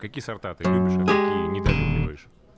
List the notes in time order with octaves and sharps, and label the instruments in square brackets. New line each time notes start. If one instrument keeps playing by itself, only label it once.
[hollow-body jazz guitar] F#2
G#3 G4 G#4
[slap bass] D#1 D3